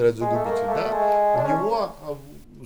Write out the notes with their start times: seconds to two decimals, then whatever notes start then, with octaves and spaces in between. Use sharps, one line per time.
0.21 G#3
0.35 A3
0.45 A#3
0.69 A3
0.92 G#3
1.36 D4
1.45 C#4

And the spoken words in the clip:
радиогубитель, да, у него э,